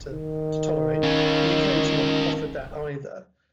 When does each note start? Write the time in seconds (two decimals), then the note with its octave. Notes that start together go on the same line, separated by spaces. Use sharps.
0.12 D#3
1.04 C#4 F4